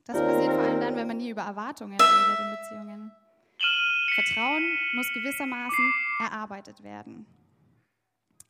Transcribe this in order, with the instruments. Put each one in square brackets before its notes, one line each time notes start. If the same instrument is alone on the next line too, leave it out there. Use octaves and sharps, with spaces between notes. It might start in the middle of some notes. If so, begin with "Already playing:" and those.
[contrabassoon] D#2 [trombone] C4 [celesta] F4 C#5 D5 [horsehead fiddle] A#4
[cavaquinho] E5
[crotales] F6 D#7 E7 F#7 G7
B6 C#7
D6 C7